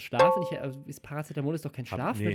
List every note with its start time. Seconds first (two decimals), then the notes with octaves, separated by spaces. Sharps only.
0.19 C5 A5 C#6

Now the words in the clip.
schlafen. Ich, also Paracetamol ist doch kein Schlafmittel,